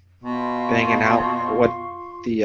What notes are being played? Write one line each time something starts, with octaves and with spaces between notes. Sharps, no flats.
B2 F4 C6 C#6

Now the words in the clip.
banging out what the